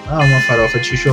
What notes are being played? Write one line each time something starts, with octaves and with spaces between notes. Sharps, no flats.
A6 C7 D#7 F#7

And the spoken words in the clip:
ah, uma farofa de chuchu é